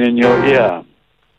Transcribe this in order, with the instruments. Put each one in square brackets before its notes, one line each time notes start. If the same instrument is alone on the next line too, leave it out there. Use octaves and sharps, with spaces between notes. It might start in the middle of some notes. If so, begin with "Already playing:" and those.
[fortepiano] C2 A#2 F3 G4